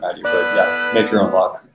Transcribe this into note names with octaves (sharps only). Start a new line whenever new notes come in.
B3 E4 A4 B4 D5 F#6